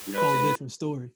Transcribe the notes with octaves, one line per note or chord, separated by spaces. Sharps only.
B4